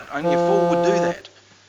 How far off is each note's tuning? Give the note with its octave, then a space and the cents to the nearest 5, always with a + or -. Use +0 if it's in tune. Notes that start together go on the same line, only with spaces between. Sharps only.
F3 -20